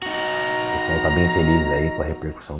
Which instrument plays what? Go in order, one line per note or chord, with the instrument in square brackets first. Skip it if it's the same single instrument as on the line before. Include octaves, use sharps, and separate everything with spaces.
[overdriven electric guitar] D#4 F#4 [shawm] A#5